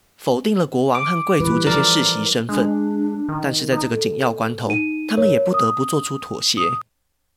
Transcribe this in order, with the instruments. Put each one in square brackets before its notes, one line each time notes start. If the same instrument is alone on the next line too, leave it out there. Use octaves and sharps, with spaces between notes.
[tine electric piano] D6
[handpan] E3 G3 B4
[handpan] F3 A4 [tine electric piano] A#4 D5
[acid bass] G#3 [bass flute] D4
[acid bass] D#3
D#4
[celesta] A4
D#4 D#7
A#4 C#5
D#6
D#6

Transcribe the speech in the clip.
否定了国王和贵族这些世袭身份。但是在这个紧要关头，他们也不得不做出妥协。